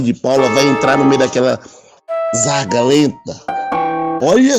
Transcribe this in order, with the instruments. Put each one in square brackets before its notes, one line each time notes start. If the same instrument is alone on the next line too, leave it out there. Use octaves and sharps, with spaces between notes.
[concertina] D#4 G#4 [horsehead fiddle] A4 [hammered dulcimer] C#5 D6
[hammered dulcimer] G4 D#5
[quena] E5
A#5
[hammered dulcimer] G5
E3 G5 C#6